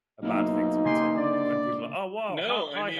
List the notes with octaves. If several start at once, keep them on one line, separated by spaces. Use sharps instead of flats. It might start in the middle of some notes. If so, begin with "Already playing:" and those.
B1 A#3 D#4 E4 F5
C#3 A#3 G4 G#5 C6
D3 D5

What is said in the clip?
a bad thing to be tall, but when people are, oh wow, no, hi, mean,